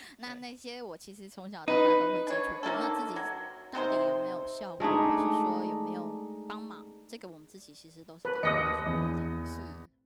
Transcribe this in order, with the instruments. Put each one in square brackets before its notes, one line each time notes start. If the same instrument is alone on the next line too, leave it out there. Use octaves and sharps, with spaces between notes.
[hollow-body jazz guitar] D#4 [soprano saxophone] B4
[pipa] D4 C#5
D#3 A#3 D4 A4
F#3
C3 D#4 C5
[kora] G#3 A3 D4 D#4
[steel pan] B4
[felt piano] D#2 [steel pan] D#5 [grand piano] D#6 A#6 C#7
[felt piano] E2